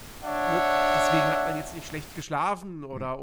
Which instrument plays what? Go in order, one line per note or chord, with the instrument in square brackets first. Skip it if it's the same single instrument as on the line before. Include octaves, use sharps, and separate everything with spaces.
[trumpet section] D4 C#5 E5 F#5